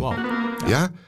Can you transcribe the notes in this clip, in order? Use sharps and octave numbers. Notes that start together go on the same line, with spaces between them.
A#3
F#4
B3
A#3